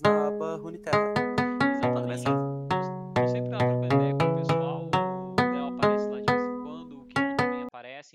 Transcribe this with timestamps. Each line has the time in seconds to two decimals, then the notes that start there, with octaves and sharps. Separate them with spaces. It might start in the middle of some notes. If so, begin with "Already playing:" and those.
0.05 G#3
0.93 G#3
1.16 B3
1.38 B3
1.60 C#4
1.83 B2
2.26 C#3
2.71 F#3
3.16 B2
3.60 B2
3.90 C#3
4.20 E3
4.49 E3
4.93 F#3
5.38 B3
5.83 G#3
6.28 B3
7.16 C#4
7.39 B3